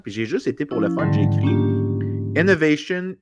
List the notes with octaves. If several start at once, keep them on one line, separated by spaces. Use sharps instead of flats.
F3 C#4 E4
G#2 D3 D#3 F#3 G3 A3
A#3 C#4 D4 F4 G4